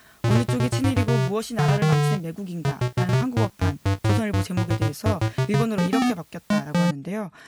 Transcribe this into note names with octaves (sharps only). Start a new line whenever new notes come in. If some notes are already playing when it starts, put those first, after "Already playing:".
A#2
B2
A#2
B2
B2
A#2
G#2
G2
C3
D3
C#3
D#3
D3
C#3
B2
B2
B2
C3
A2
F#2
G2
A2
G#2
G2
A2
A2
A2
G2
A2
C3
C#3
F3
C4
B3
G#3
F3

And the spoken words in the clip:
어느 쪽이 친일이고 무엇이 나라를 망치는 매국인가라는 한국어판 조선일보 제목에 대해서 일본어로 이렇게 바뀌었다라고 하는데요.